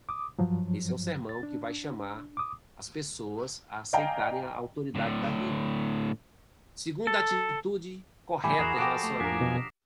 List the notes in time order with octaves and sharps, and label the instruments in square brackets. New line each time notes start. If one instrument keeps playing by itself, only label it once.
[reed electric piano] D6 D#6
G2 F3 F#3
A6
D4
D6 D#6
[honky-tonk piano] D5 D#5 F5 G5 G#5 A#5
[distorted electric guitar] A2 D3
[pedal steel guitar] A4
[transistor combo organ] A2 E3 G3 [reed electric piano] G#5 B5 [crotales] D6
[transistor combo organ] E2 F#5 [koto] F#4 G#4 A#4 [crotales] D#6 C7 E7
[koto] F3 F#4 G4 [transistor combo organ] A4 [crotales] A#6 D7 E7
[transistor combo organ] A3
[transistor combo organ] F2 G#5 [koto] D4 A#4 [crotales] B6
[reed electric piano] B2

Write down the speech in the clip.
esse é um sermão que vai chamar as pessoas a aceitarem a autoridade da Bíblia. Segunda atitude correta em relação à Bíblia,